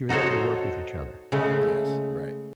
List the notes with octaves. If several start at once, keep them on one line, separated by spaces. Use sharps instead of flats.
D#4 F#4 A4 C5 C#5
C#3 G#3 A3